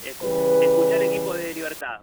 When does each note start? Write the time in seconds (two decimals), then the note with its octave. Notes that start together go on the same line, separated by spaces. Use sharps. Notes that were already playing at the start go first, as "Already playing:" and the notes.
0.23 C#3 E3 G3 B4